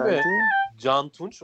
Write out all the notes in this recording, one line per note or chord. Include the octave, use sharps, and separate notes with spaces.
A5
A#5
A5
G5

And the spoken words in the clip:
özeldi? Can Tunç.